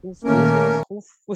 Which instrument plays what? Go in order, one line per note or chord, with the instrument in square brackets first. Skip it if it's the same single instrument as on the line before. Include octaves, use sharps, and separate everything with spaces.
[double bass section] A#2 D#3 A#3 [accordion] A3 C#4 A#4